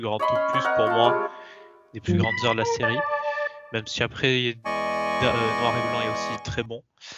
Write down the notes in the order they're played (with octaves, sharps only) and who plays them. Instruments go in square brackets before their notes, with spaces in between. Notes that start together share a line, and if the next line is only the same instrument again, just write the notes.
[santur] C#5 D#5 B5 C6
C#4
C4 C#5
A#4 D#5 F#5
F4 A5
G3 G#3
[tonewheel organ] G2 F3
B5
A#4
D5 A5
[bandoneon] E2 G#3 D5 D#5 G#5 C#6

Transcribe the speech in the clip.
grand opus pour moi, des plus grandes heures de la série, même si après Noir et Blanc est aussi très bon.